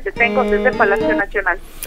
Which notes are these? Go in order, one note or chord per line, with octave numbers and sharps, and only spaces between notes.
G#3 A#4
A#3 A4
D#4